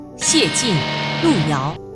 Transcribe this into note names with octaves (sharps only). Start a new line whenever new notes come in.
D2 D#4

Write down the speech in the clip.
谢晋、路遥、